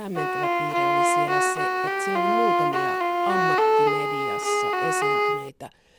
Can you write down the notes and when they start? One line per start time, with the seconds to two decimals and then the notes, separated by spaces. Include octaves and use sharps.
0.16 F#4
0.44 F4
0.72 F4
1.29 F#4
1.58 F#4
1.87 G4
2.16 F4
2.73 F#4
3.01 F4
3.30 F#4
3.58 A4
3.87 G#4
4.44 G#4
4.73 F#4
5.02 G#4